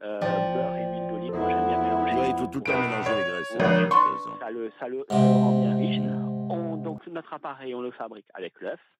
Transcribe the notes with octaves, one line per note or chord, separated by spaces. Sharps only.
A1 F3 D5 G5
E2 B3 E4 A4
B1 B4 D7
C#5
G1 F3 A#4
D4 B4 C6 C#6
G#2 C3